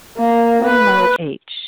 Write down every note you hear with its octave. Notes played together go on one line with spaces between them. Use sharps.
A#3
B4